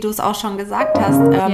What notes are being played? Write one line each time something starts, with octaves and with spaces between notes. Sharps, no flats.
D#5
G2
C#3
A#4